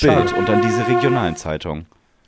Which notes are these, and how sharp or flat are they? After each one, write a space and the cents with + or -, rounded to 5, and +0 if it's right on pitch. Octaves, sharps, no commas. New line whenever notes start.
F4 +35